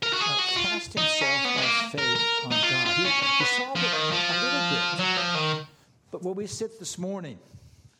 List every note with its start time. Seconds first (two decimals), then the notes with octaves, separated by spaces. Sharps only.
0.02 A#4
0.13 F#4
0.20 G#4
0.39 F#4
0.56 F4
0.97 D#4
1.21 C#4
1.45 B3
1.57 G#3
1.62 A#3
1.98 A#4
2.15 A#4
2.52 D#4
2.63 F4
2.86 F4
3.05 C#4
3.22 C#4
3.40 B3
3.75 F3
3.93 D#3
4.11 F3
4.99 F#3
5.17 F3
5.35 D#3